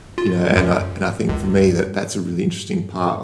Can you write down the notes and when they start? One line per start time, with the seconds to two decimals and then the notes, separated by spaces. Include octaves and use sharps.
0.18 F4
0.57 F#2
1.29 C#2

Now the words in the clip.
You know, and I, and I think for me that that's a really interesting part